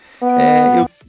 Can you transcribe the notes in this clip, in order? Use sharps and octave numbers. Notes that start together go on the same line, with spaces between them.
B3